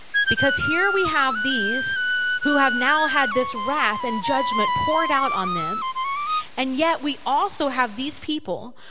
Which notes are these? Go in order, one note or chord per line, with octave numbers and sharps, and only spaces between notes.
G#6
G6
G6
F#6
F6
D#6
E6
F#6
G6
F#6
F#6
G6
G#6
G6
F#6
C#6
C6
C6
C6
B5
A#5
B5
C6
B5
C6
C#6
D6
D#6
D6
D#6
E6
C6
C6
C#6
D6
D#6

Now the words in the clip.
Because here we have these who have now had this wrath and judgment poured out on them. And yet we also have these people